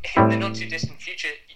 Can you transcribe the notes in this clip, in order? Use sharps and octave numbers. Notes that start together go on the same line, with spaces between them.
A2 G3 C4 E4